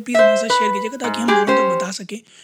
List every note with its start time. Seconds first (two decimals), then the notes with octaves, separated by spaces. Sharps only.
0.14 C5 E5
0.50 B4
1.04 G#2
1.28 G#3 G4 G#4
1.47 C#4 G4 C5